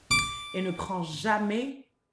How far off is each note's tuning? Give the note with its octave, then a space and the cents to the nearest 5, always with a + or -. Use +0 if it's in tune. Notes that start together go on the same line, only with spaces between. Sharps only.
D6 -5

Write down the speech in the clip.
et ne prends jamais